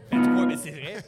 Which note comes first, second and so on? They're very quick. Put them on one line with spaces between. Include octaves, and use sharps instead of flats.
B3 F4 D#4